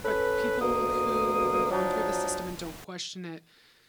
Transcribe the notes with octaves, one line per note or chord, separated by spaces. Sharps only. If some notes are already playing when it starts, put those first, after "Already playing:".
C#4 A4 B4
D2 B2 A#3 D#6
F3 F#3 D4 D#4